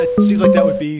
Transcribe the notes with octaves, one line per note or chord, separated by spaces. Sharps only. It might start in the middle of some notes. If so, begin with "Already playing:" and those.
Already playing: B4
G#3
G3 C5
C#5